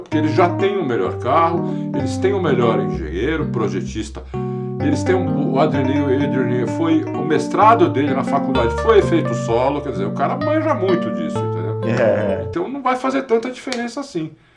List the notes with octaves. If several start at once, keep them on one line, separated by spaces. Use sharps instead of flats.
A2 D#4
D#4
A3 F#4
G2 G4
F#4
D#3 G3 A#3 D#4
D4
D4
G2 C4
D#3 G3 A#3
F#4
C2
C3 G3 A#3
C2
C3 G3 A#3 F#4
G2 C4
D4
C4
D#3 G3 A#3
G2 D4
D#4
D4
D#3 G3 A#3 D4
A2 D4
F#4
D#4
F#3 A#3 F#4
D4
A2 D4
F#3 A#3 C4
C4
D2 A#4
D5
C3 F#3 A#3 C5
D5
D2
C3 F#3 A#3
A2 D#5
G3 A#3 D5
A2 A4
G3 A#3 C5
A#4
F#2 A4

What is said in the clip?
Porque eles já têm o melhor carro, eles têm o melhor engenheiro, projetista. Eles têm um, o Adriano, Adriano foi o mestrado dele na faculdade foi feito solo, quer dizer, o cara manja muito disso, entendeu? É. Então não vai fazer tanta diferença assim.